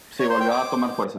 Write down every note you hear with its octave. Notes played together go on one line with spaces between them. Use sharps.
C#5
C5
G5
D6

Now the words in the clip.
Sí, volvió a tomar fuerza.